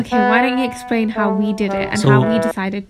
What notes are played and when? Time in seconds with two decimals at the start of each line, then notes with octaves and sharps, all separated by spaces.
0.12 B3
1.16 A3
1.68 G3
2.20 E3